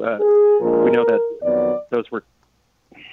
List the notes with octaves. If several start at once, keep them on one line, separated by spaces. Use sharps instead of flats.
G#4
A#2 F3 G#3 D4 A#4
F2 D#3 F#3 B3 D5